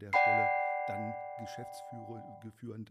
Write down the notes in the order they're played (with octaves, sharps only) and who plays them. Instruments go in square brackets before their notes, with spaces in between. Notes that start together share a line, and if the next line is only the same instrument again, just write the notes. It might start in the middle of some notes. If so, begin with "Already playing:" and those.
[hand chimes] D5 F#5 G5 B5 C7